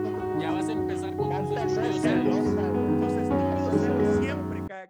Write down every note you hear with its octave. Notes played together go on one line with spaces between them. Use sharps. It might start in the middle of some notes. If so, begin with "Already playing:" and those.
Already playing: G#2 F#4
D#4
F#4
D#3
D#4
F#2 F#4
C#3 G#4
G#4
G#2 F#4
F#4
D#4
D#3 B3
B3
G#3
F#2 G#3
B3
D#3
B3
F#2 C#4
D#3 G#3
B3
G#3
F#2